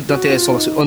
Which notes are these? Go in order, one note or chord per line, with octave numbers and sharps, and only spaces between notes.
F#4
F4
D#4